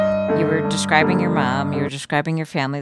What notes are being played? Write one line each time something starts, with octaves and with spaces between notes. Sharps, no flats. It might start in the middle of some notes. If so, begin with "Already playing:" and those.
Already playing: G2 D#5
D3 A3
G2
D3 G3 A#3
G2
D3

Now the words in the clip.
You were describing your mom, you were describing your family.